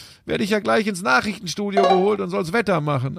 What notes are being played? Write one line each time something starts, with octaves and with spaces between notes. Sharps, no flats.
F5
C#5
G5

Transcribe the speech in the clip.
werde ich ja gleich ins Nachrichtenstudio geholt und soll's Wetter machen.